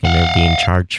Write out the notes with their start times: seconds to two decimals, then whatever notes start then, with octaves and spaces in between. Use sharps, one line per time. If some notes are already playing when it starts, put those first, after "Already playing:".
0.05 F5 F#5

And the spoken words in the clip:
and they're being charged